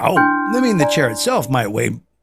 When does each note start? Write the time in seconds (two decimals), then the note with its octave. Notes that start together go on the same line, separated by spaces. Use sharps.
0.16 D4 E4 G5 C6 F6 G6
0.80 D5 G#5 A#5